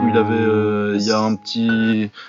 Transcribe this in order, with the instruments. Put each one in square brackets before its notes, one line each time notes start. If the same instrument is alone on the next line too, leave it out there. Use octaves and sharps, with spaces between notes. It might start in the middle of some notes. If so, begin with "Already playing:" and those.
Already playing: [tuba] G#2 [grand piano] G#5
[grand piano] F#6